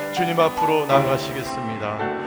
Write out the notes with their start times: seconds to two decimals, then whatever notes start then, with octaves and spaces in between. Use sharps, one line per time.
0.17 F#5
0.58 A5
0.89 C#5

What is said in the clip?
주님 앞으로 나아가시겠습니다.